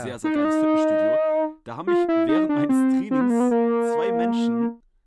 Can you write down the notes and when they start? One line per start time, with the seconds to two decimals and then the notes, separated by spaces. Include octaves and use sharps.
0.24 D#4
0.35 D4
0.45 D#4
1.87 F4
2.09 E4
2.29 D#4
2.49 D4
2.69 C4
3.11 C4
3.21 B3
3.30 A#3
3.40 B3
3.51 A#3